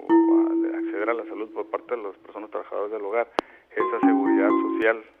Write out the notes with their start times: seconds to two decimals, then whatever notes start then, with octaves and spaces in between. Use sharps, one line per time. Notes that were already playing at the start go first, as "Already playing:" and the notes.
0.10 E4
3.80 F#4
4.03 C#4
4.26 E4
4.50 F#4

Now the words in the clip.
a acceder a la salud por parte de las personas trabajadoras del hogar, esa seguridad social